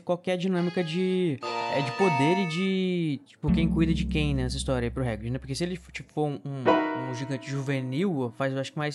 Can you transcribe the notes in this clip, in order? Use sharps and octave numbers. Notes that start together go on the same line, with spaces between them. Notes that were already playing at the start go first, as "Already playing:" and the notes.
G#4
A#2 A#4 B4 A5 D#6
A#3 A6 C#7 E7
C2 F3 F#3 A3
D#4 F#4 A#4 B4 E5 B5